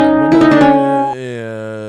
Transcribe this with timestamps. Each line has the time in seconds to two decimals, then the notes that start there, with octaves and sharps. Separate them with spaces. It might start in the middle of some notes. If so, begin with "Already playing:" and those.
Already playing: C#4 D#4
0.32 E4
0.41 D#4
0.51 D4
0.61 C#4